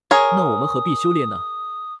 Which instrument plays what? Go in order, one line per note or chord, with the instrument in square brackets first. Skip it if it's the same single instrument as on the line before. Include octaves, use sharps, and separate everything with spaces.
[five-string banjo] G#4 A#4 C#5 [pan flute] D#6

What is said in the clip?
那我们何必修炼呢？